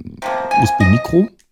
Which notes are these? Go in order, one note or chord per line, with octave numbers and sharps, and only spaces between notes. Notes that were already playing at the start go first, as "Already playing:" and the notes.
C3 F3 A#3
G#5
D#5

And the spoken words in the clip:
USB-Mikro,